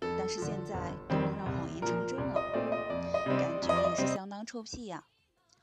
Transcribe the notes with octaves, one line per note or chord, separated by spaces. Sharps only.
F2 A4
D3 F3
G1
F2 D#3 G3 C4
C2
A#2 F3 A#4
C2 D5
D#5
A#2 A3 C4 D5
D#5
F2 D5
D#5
C3 G3 C4
D5
F2
D#5
D5
D#5
C3 G3 C4